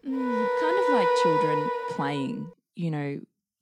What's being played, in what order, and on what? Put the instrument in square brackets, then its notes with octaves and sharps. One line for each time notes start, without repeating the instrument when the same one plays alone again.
[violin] A#4 B4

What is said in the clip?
Mm. Kind of like children playing, you know,